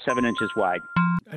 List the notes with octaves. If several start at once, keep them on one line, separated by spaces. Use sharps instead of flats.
C6
F6
F3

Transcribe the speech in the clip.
seven inches wide. Uh,